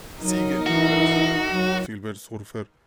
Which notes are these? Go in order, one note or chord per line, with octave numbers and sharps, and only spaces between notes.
F#3 D#4 A#4
E3 F#4
F#3